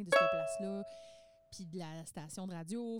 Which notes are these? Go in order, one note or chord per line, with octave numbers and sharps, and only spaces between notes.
C#5 E5